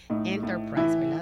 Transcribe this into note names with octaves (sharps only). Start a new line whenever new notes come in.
A2 D#4
A2
E3 E4